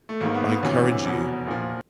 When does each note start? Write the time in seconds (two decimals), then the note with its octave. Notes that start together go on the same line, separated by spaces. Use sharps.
0.09 A3
0.21 G#1 G#2 D#3 A#3
0.34 B3
0.49 B3
0.63 D2 C3 E3 C#4
1.05 F1 E2 B2
1.47 A#1 A#2 F3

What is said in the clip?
I encourage you